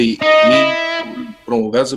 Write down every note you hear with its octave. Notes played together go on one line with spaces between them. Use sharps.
D#4 D#5
E4